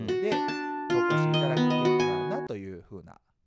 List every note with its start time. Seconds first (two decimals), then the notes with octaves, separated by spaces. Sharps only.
0.08 F#4
0.32 D4
0.48 A5
0.90 F4
1.10 D#3
1.34 D#5
1.57 B3
1.70 D#5
1.85 F#4
2.00 G#5